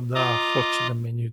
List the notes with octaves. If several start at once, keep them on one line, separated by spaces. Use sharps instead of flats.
F4 D#5 A#5 D6 D#6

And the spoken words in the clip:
da hoće da menjaju